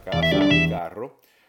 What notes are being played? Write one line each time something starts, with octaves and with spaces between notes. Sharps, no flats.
E2 D5
E5
D3 G3 D4 G4 D5
D5
E2 E5